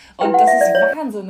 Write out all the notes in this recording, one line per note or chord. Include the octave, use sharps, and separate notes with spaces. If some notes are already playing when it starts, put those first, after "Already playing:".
E4 G4 B4 G5
F#5
E5
D5
C#5